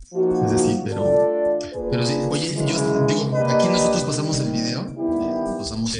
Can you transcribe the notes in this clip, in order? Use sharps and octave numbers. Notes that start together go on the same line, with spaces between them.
A#2 F3 A#3 D#4 F#4
A3 D4 F4 A4 D5
A#3 D4 F4 G#4 B4
F#2 C#3 E3 G#3
A#3 D4 G4 B4 D#5
C3 D#3 G3
D#3 G3 B3 E4 G4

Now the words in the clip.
Es decir, pero, pero sí. Oye, yo digo, aquí nosotros pasamos el video, eh, lo pasamos Sí.